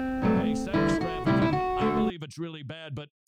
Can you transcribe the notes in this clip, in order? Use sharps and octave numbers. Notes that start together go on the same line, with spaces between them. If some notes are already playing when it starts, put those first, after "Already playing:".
Already playing: C4
G2 F#3 A3
E2 D3 G3 E4
F#4
D2 C3 G3 E4
E4
F#4
D2 D3 A3